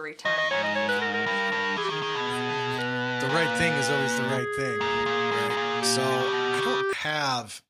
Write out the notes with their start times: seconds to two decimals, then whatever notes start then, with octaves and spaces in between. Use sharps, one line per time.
0.25 D#3 D#5
0.38 D#5
0.51 G#2 C#5
0.63 D#5
0.76 C#5
0.89 B4
1.01 A#4
1.14 A#4
1.26 G2
1.52 G2
1.77 E3 G#4
1.84 G4
1.89 D#3 G#4
2.02 D#3
2.15 B2
2.79 B4
3.29 A#2
4.29 G#4
4.81 A#2
5.06 A#2
5.31 G#2
5.50 G#2
5.57 A#2
5.82 G4
6.21 C#3
6.32 B2
6.58 C#3